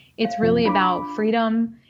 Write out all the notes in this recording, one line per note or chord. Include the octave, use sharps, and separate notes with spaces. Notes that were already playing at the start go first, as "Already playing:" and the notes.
F5
F#2 C3 F3
D4 F4 B5 D6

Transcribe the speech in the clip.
It's really about freedom.